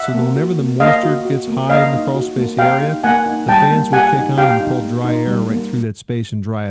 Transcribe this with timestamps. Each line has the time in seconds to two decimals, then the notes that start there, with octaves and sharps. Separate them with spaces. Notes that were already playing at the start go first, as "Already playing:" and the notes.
Already playing: E5 F#5
0.14 A#3
0.36 F#4
0.59 A#3
0.80 A#3 D#5 F5
1.03 F#4
1.25 F#4
1.48 A#3
1.69 A#3 D#5 F5
1.93 D#4
2.15 F#4
2.36 A#3
2.59 G4 F5 G5
2.81 D#4
3.04 A#3 F#5 G#5
3.26 D#4
3.48 G3 G5 A5
3.71 A#3
3.92 G4 F#5 G#5
4.16 D#4
4.38 G4 F5 G5
4.60 D#4
4.82 A#3
5.04 D#4
5.27 G3
5.49 A#3